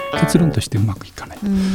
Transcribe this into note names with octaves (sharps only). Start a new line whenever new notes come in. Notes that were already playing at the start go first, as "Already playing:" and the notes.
Already playing: C#5
D3 A3
D2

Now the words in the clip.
結論としてうまくいかない。